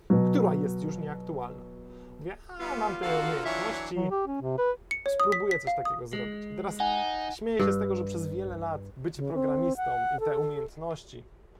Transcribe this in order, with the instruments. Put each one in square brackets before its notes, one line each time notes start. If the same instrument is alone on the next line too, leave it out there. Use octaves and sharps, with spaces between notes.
[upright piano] B2 F#3
[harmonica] G3 B3 [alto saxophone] F4
[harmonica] D3 A#3 A4 [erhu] F#4 [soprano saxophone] F5
[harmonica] E3 F#3 D4 [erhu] C#5 [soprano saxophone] E5
[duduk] F#3
G4
C#4
C3
B4
[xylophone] C#7
C#5
D#6
B6
B6
F5
D#6
[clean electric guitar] G#3
[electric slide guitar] D#4 [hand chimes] F#5 [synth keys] G#5
[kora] G2
[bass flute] C#3
C4
F#5
A4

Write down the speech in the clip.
która jest już nieaktualna. Mówię, a mam te umiejętności, spróbuję coś takiego zrobić. I teraz śmieję się z tego, że przez wiele lat bycie programistą i te umiejętności